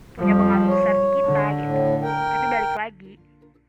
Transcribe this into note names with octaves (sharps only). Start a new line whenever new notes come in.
F2 F3 G3
C#5
D3
A2
A#4 G5